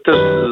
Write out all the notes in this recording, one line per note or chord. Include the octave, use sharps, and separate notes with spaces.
F#2 D#3 G3 B4